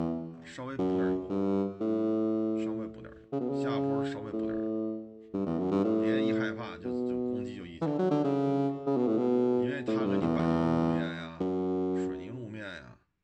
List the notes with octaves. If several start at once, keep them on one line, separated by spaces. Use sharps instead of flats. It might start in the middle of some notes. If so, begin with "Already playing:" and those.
Already playing: E2
F#2
G2
A2
C#3
B2
C#3
A2
G2
E2
F#2
G2
A2
B2
E3
D3
F#3
D3
C#3
C#3
B2
A2
B2
A2
A2
G2
E2
E2
F#2